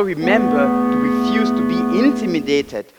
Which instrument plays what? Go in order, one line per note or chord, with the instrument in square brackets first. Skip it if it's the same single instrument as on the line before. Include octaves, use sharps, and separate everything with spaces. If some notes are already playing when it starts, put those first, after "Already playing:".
[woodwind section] E2 A3 B3